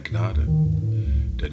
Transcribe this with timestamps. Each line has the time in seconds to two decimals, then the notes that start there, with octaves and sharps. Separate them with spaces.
0.11 A2
0.32 D2
0.47 D#3
0.65 G2
0.82 A2
1.04 C#2
1.27 A#1